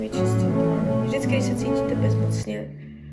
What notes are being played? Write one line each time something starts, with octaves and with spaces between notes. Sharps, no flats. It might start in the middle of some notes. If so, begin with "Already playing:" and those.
A2 F#3 C#4
E3 A3 C#4
B2 A3 C#4
A2 G3 B3
B2 A3 C#4
A2 E3 A3